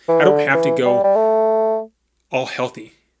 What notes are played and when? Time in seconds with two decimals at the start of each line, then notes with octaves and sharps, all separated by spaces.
0.08 E3
0.23 D3
0.54 E3
0.85 G3
1.04 G3
1.16 A3